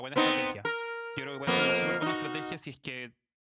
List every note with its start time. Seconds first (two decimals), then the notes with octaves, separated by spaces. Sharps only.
0.16 B3 C4 D#4
0.65 A#4
1.47 F2 A#3 B3
2.02 D#4 F#4